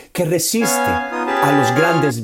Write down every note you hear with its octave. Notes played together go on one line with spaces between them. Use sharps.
B3 C#4 C#5 F5 G#5
B3 D#4 F4 D#6
C#4 G4 G#4 B4 A5
F4 G#4 C#5 F5 G#5 F6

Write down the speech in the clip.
que resiste a los grandes